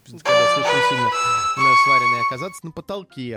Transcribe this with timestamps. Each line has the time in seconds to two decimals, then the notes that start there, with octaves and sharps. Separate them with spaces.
0.25 D5
0.65 B4
1.12 E6
1.58 C#6